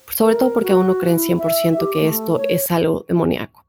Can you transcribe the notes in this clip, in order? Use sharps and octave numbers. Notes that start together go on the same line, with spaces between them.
A#4
F#4
E4
E5
G4
A3
C#5